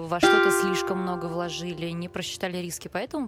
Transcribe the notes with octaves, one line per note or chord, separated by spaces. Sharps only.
F4 G4 F5